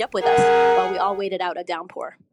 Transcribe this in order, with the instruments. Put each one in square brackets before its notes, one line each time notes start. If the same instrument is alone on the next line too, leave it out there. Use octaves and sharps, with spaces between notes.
[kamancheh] G#4 F#5 [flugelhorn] A#4